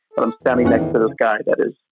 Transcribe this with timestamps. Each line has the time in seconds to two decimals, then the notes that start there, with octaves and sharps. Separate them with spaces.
0.13 A4
0.43 E2 A2 E3
0.64 F#2 C#4 F#5
0.81 D#3
0.99 F2 C#3 E3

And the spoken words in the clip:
but I'm standing next to this guy that is